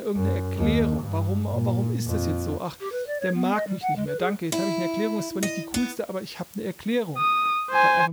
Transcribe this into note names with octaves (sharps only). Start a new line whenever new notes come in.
F#2
D#2
G2
A#2
F2
G4
B4
D5
C#5
B3
D#5
G3
F#5
G#3
B4
G#4
E4
D#5
B3
D#6
C5 G#5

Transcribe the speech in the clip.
irgendeine Erklärung. Warum, warum ist das jetzt so? Ach, der mag mich nicht mehr. Danke, jetzt habe ich eine Erklärung, ist zwar nicht die coolste, aber ich habe eine Erklärung. Statt einfach